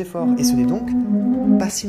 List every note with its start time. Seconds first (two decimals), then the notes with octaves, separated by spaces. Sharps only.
0.18 B3
0.35 B3
0.85 B3
1.02 G#3
1.19 B3
1.30 C4
1.41 G#3